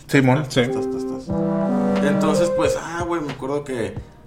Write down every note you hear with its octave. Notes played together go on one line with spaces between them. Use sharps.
C4 G4
E3 G3
C#3 F#3 B3
D#3 G#3
C5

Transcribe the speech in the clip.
Simón, sí. Entonces, pues, ah, güey, me acuerdo que